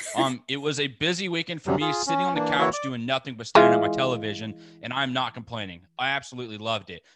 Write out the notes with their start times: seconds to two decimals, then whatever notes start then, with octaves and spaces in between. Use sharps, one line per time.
1.67 F#2 C3 F#3 G3
1.81 F4 G#4
2.07 C#4
2.35 E3 A#3 D4
2.59 E3 A#3 E4 F#4 C#5
2.73 D5 D6
3.55 E3 G#3 F4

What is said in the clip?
Um, it was a busy weekend for me, sitting on the couch doing nothing but staring at my television, and I'm not complaining. I absolutely loved it.